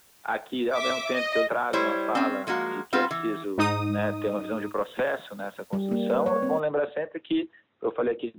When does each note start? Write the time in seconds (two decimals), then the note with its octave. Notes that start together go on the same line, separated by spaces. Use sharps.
0.73 E5 D6
1.13 D#5
1.73 G3 E4 C5 C#5
2.15 C4 C#4
2.47 F3 G#3 A#3 F#4
2.93 G3 B3 C4 F4
3.11 E3
3.58 G#2 D#4 D#6
5.73 G3
5.91 A#3
6.10 B4
6.26 C#5
6.42 C4